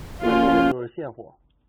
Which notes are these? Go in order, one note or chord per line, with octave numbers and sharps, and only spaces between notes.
F3 A#3 C#4 F4